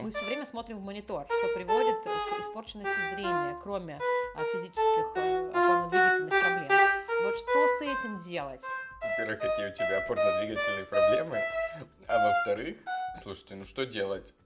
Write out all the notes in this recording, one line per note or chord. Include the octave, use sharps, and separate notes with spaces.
D5
A#4
A4
G#4
G4
F4
B4
A#4
A4
F#4
F4
F#4
G4
G4
A#4
B4
C5
C5
E5
D#5
E5
D#5
D5
D#5
E5
F5
F#5